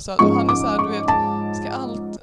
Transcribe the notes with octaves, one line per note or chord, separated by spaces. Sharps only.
G#2 F3 G#3 C#4 C#6
D6
C#6
A5